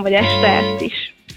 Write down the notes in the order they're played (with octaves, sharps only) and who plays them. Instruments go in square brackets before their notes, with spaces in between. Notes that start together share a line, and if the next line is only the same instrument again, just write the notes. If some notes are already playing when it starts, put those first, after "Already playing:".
[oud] G2 A3 [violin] F4 B5 [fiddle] C#5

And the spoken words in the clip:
vagy este ezt is.